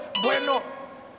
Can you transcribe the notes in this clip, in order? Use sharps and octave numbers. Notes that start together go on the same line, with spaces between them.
B5
G4
B4